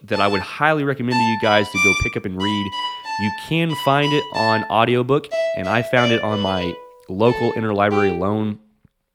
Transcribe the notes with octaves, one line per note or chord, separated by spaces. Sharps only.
A5
A5
B5
D6
B5
B5
A5
B5
B5
A5
E5
E5
D5
B4
A4
G4